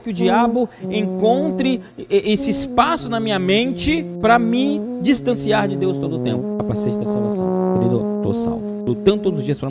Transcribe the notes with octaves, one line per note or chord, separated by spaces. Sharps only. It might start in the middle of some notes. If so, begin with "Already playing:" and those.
A#3
F#3
C#4
B3
C#3
F3
G#3
B3
C#3
B2
G#3
G#3
G#3
F#3
G#3
A#3
G#3
G#3